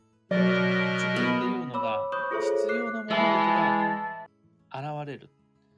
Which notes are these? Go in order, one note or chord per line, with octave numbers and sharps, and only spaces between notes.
B2 F#3 A#4 D5 D#5
B3
C#5 B5 D6 E6
C5 B5 C#6 D#6 G6
F4 G#4 A4 C5 C#5 E5
D6 F#6 C7
E3 G#3 E5 A5